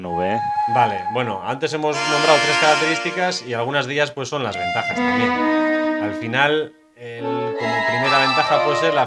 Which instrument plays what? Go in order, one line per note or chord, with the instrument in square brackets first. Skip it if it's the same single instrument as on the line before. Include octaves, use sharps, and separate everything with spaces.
[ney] G#5
[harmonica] A#3 D4 F4
[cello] F5
B3
D#4
[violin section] C#4 A4
E5 G#5 A#5 B5 A#6 C7
G5 A5 B5 D6 E6
F4 D5 D#5